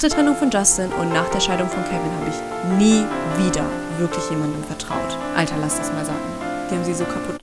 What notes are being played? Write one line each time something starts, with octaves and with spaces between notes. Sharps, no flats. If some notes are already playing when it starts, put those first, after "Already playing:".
E3 F4 A4
E3
C3
G4 A#4
C3
A4 C5
F3 G4 A#4
E4 G4
F3
D4 F4
A#2 G4 A#4
A#2 F4 A4
E3 F4 A4
E4 G4
E3
D4 F4
C3 C4 E4
D4
C3
C4
F3 D4
D4
F3
A4 C5
A2
A2
E3 C4 E4
E3 D4
A2 C4
E4
A2 D4
F3 C4 E4
F3 D4 F4
A#2 C4
A#2 D4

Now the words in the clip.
der Trennung von Justin und nach der Scheidung von Kevin habe ich nie wieder wirklich jemandem vertraut. Alter, lass das mal sagen. Die haben sie so kaputt